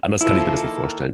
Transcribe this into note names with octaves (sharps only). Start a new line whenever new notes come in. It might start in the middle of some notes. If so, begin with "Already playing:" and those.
F3 A#3 E4 A4
D#3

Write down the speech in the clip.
Anders kann ich mir das nicht vorstellen.